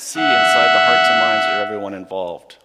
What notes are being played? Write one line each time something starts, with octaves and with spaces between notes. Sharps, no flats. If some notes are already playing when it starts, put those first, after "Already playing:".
E5 F#5